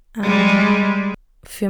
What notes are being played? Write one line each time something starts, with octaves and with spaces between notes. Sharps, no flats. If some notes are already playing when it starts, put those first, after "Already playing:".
G3 G#3